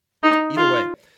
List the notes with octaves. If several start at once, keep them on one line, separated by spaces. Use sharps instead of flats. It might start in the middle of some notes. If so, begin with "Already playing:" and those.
D#4
F4